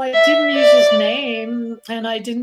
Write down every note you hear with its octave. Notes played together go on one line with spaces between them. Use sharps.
E5
D5